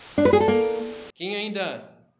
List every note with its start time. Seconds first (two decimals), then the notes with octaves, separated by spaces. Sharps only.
0.18 D4
0.25 B4
0.33 G#4
0.40 A4
0.48 A#3